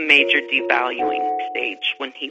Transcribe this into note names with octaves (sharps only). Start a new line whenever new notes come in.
F4 A#4 C#5
F4 A#4 C#5
D#4 A4 C5 F#5